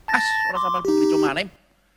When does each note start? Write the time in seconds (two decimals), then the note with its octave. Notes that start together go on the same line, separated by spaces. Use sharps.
0.08 A5 A6 A#6
0.55 C6 D6
0.85 D#4 G4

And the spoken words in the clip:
As orang sampai bu gereja manem.